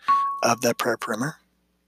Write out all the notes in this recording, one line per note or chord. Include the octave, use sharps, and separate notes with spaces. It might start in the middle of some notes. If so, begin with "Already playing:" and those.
C#6